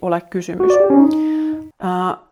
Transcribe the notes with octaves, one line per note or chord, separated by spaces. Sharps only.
F#4
D5
G4
C#4
D#4